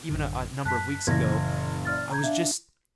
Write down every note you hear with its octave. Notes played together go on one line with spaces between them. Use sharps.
A1 F#2 D3
F#2 A5 F#6 B6
F#1 A#2 E3 G#6 A#6
D5 F6 A6
A#5 G6 G#6
D4 E5 F5